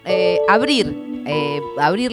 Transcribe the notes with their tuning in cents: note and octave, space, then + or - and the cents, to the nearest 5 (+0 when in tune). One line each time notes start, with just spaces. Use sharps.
A4 +0 D5 +15
B3 +0 D4 +0
F4 +20 A#4 +0 B5 +5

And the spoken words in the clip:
eh, abrir. eh, abrir